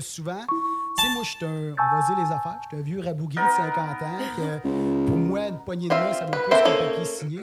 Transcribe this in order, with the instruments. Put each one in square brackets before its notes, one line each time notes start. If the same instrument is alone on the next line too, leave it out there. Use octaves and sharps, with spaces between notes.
[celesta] E4 C#6
[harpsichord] A5
[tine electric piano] G#5 A5 C#6 E6 G6 A6
[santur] B3 D#4 A#4
[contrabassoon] C#2
[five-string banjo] C4 F4 E5 F5
B4
A#3 C4 A4 C5 E5
A#3 C#4 A4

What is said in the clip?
souvent, sais, moi, je suis un, on va dire les affaires, je suis un vieux rabougri de 50 ans, que pour moi, une poignée de main, ça vaut plus qu'un papier signé.